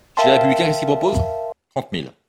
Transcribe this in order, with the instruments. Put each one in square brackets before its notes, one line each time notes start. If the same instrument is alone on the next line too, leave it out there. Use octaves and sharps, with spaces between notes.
[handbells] A#4 E5 F5 G5 A5 C6